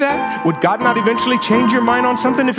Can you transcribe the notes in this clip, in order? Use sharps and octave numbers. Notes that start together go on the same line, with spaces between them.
E3 A3 C4 G5 A5
D3 F3 G#3 A#5 C6
A#5 C6
A2 F3 G#3 C4 A#5 C6
A5 B5
D#3 G3 C4